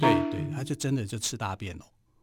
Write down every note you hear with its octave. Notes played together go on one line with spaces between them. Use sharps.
D4 E4 A#4 E5 A#5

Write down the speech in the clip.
对对，他就真的就吃大便了。